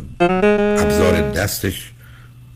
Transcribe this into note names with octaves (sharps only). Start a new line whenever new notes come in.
F3
F#3
G#3
G#3